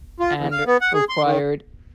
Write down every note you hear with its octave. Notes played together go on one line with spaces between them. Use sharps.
F4
E2
F5
B3
F#5
G#4
C6
D#3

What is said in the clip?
and required